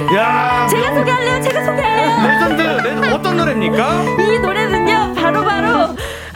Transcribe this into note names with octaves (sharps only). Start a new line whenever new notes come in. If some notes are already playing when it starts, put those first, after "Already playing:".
Already playing: D3
B5
B3 A5
D3 B5
B3
D3
B3
D3 A5
A3
A5
D3 F#5
E5
F#5
A3
D3
A3
D3
B4
A3 A4
B4
D5
D3 B4
A4
B3 E4
F#4
D3 D4
F#4
B3 E4
D4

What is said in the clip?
네. 야, 제가 명- 소개할래요? 제가 소개할래요? legend, le- 어떤 노래입니까? 이 노래는요 바로 바로 하,